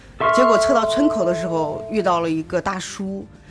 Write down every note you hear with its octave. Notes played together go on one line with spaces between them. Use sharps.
A4 E5 C6 C#6 F6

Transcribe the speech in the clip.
结果撤到村口的时候遇到了一个大叔，